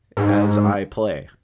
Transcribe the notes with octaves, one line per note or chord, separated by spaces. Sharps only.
G#2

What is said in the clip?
as I play,